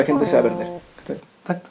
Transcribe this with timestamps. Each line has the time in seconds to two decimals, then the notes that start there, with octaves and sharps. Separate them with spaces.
0.10 F4
0.16 C#4
0.21 A3
0.27 F3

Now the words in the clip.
la gente se va a perder. Exacto.